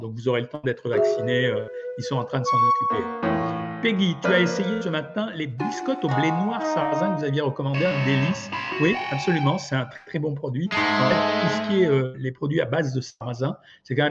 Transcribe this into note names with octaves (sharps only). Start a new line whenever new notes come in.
F#4 G#4 E5
B4
C#6
A#3 B3
A2 E3 F4 C#5
F3 A#3 B4 D5 F6
D4 F4 F#5 G#5
G#3 A#3 F#4
D#4 F5
G2 C#5
F4 B5
F#4
F#5 G5
G#2 G#3 A3 A5 C7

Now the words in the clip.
Donc, vous aurez le temps d'être vacciné. Euh, ils sont en train de s'en occuper. Peggy, tu as essayé ce matin les biscottes au blé noir sarrasin que vous aviez recommandé, un délice. Oui, absolument, c'est un très, très bon produit. En fait, tout ce qui est euh, les produits à base de sarrasin, c'est quand